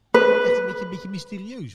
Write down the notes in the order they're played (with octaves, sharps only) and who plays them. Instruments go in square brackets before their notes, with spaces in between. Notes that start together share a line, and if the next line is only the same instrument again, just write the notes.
[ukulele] B4